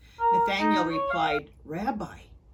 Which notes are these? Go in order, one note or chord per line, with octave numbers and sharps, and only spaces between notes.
A#4
D#4
C#5
F5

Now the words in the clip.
Nathanael replied, Rabbi,